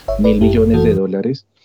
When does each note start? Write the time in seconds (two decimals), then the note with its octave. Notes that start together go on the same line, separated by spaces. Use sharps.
0.08 G1 C#5 E5
0.24 B4 D5
0.41 F#2 E4 G4
0.74 E3 F#4 A4